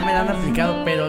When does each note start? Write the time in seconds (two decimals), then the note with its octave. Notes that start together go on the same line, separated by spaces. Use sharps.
0.03 A5
0.18 A3
0.32 F#3
0.49 A#3
0.65 D4
0.86 C5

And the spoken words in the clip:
me la han aplicado, pero